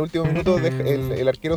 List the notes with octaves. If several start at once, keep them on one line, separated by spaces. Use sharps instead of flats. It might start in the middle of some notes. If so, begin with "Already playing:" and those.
D3
E3
G3
C3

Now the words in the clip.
último minuto el, arquero